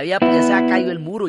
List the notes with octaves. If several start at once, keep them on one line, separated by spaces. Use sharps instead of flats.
B3 E4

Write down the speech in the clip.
había, ya se ha caído el muro,